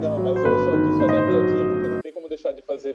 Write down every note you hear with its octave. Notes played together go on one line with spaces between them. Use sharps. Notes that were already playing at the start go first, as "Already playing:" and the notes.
Already playing: A1
F#3
C5
G1 B4
D#3
A1 C5
D#5
C5
F#3